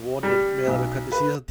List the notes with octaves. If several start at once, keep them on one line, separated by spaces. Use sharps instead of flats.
G3
B1
B4